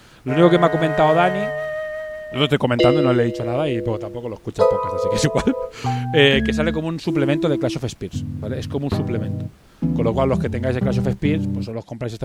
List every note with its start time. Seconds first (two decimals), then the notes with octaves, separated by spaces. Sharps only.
0.28 D3 D#5
2.79 F4 B4 D#5
4.59 A4 B4 C5 E5 B5 D#6
5.84 B2 G5
6.31 C#2 A3 G#6
7.06 E4
8.13 F2 G#2 D3 B3
8.92 G2 B2 D#3
9.82 D2 E3 B3 C#4
10.11 D#2 F#3
10.32 D#2 E3 G3
10.46 F#2 A3
10.81 F1 D#2 B2 G3
11.24 F#2 B2 G3 D4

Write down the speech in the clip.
Lo único que me ha comentado Dani, yo lo estoy comentando, no le he dicho nada y pues, tampoco lo escucha podcast, así que es igual, eh, que sale como un suplemento de Clash of Spears, ¿vale? Es como un suplemento. Con lo cual, los que tengáis el Clash of Spears, pues solo os compráis este